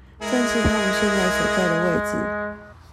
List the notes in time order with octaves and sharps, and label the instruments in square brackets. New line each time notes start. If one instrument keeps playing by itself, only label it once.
[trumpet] G#3 [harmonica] E4 G#4 A#4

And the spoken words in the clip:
正是他们现在所在的位置。